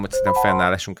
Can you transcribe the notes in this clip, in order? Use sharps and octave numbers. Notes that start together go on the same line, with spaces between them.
C5
B5
F#5 A5
C6